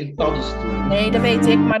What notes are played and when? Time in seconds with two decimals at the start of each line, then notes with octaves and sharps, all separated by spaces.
0.18 A1 A2 G3 A4
0.64 A1 A2 G3 A4
1.12 G2 D3 G3 A#3 D4
1.28 D#4
1.43 F4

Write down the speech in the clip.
een paddenstoel. Nee, dat weet ik. Maar